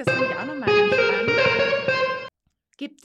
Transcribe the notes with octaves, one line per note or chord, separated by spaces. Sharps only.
C5
G#4
C5
A#4
A#4
C5
A#4
C#5
C5